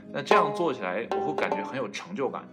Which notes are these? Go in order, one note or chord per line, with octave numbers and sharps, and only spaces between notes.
G#3
G3
G#3
D4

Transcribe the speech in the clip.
那这样做起来，我会感觉很有成就感。